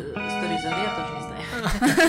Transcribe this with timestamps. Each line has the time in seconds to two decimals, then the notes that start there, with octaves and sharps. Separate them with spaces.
0.16 G#3 B4 F#5
0.72 A#4 D5 E5